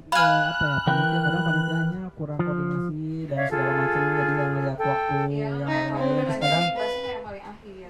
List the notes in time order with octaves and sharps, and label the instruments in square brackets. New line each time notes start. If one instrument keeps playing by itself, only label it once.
[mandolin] F5 G#5 [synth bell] B5 F6 [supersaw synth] F#6
[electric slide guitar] E3 A#4 G5
[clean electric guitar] F3
[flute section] C#5 D5 E5 F5
F4 G#4 A4
A4 G5
[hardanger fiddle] D#4
C4
F5
B4